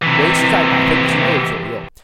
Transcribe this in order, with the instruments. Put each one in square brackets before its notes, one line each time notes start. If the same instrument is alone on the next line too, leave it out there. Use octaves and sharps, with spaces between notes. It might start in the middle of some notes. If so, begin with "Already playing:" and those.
[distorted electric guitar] C3 E3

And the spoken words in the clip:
维持在百分之二左右。